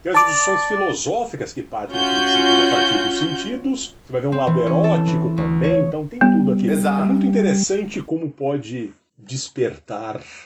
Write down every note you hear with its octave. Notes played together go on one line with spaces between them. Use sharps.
D5 A5 D6
C#4 F4 F#4 G6
C4
E3
C#4
A4
E3
D2
C#5
G3 B3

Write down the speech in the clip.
Tem as discussões filosóficas que partem a princípio a partir dos sentidos. Você vai ver um lado erótico também, então tem tudo aqui. Exato. É muito interessante como pode despertar